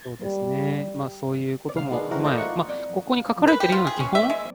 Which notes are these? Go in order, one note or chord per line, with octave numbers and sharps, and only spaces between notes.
G3
C2 F5 F6
D#3 G#3 B3 D4
E3 G#3 C4 F#4 A#4
A3 E4 A#4 C5 D5 D#5
D#4 F4 F#5 C#6
B4
G4
F4
G#4
C#4
E5
G#3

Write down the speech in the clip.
そうですね。まあそういうことも踏まえ、まあここに書かれてるような基本